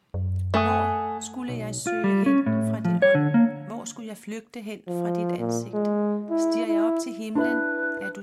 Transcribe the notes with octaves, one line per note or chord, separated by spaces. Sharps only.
F#2
A3 F#5 G#5 D#6
B1
F4
G3
C#4
A2
F3
C#5
D3
A#3
F3
A#2
G#3
E4
E4
D4 E4 B4